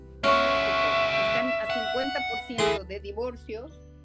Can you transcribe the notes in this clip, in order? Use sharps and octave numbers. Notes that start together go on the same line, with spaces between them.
G#3 C#4 F#4 E5 C#6 F6
F#5
E3 G#4 A4 E5 C6